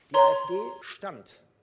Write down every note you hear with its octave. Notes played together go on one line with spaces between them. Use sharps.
C#5 A#5 C6